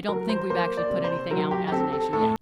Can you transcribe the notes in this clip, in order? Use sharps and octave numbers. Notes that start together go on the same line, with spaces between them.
F#3 A#4
C5
A#3 C5
D5
C3
C5
F#3 A#4
G4
G4
C4 A4
A4
A2 A4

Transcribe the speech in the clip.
don't think we've actually put anything out as a nation yet.